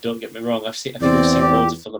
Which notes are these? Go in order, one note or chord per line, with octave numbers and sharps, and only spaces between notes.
E2 C4 D5
G4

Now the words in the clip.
don't get me wrong. I've seen i think we've seen loads of films.